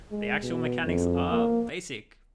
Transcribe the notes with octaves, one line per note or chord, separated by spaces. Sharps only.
G#3
B2
F2
A#3